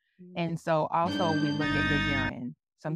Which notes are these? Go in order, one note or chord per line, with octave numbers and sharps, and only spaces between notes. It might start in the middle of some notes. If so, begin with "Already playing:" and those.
G#2 D4 G6
G1 D#4 A6